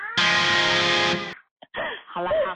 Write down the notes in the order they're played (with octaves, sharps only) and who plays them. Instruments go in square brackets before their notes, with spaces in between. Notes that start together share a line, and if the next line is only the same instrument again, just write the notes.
[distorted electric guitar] F3 G#3